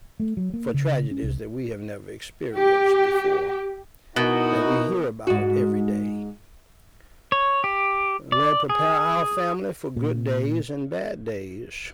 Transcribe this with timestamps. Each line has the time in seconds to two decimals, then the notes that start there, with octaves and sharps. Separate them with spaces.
0.20 A3
0.37 F#3
0.54 A#3
0.74 C#3
1.11 C#4
1.23 C2
2.54 G4
4.16 B2 D#4 E4 F#4 A#4
5.27 G#2 F#4
7.32 C#5
7.64 G4
8.32 D5
8.70 G#4
9.96 A#2